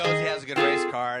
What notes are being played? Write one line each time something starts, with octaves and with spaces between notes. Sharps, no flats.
D#3 G#4 D#5
C4 F4 G#4 A4